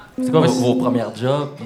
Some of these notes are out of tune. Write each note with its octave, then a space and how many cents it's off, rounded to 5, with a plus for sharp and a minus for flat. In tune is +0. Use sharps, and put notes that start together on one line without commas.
C4 -45